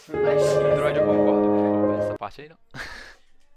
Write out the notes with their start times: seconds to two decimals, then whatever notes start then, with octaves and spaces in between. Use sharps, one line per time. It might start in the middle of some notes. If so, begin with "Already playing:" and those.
0.13 D3 G#4
0.27 D5
0.42 C5
0.55 D5
0.71 D5
0.85 D5
0.97 G#2 D#5
1.09 D5
1.83 C5
1.97 D#5